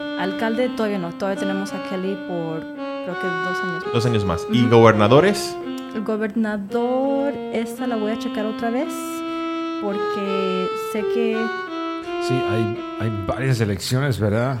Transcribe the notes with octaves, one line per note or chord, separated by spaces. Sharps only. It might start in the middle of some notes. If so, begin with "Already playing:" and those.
Already playing: D4
C4
D4
C#4
D4
C#4
F#4
G#4
F#4
F4
C4
A#3
A#3
C4
E4
G#4
A4
G4
F#4
E4
F4
E4